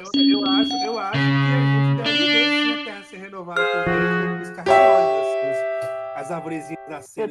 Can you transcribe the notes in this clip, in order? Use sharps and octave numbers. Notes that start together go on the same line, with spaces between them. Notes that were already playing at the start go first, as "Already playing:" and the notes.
C#4
C#4
F#5
C#3
D4
G#4 C5 F5 F6
F3 F#4
G4 C#5 E5